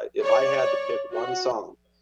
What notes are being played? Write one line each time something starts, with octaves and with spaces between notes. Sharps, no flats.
C#5 D5
F#4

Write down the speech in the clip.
If I had to pick one song